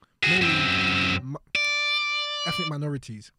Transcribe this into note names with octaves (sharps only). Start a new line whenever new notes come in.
F#4 G#4
F#2 C4
D5